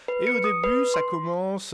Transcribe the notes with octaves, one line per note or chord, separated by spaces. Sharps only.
B4
C#7
D#6
B4
C6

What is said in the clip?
Et au début, ça commence.